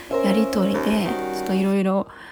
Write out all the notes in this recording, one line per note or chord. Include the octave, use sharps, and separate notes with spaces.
C#4 A#4 C5 E5
D#2
D#3 G3 C#4 F#4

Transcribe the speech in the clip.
やり取りでちょっといろいろ